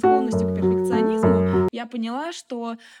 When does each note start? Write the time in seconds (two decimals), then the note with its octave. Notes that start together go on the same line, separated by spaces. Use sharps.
0.03 A3 F#4
0.32 F#2
0.62 F#3
0.92 A3
1.23 F#2
1.53 F#3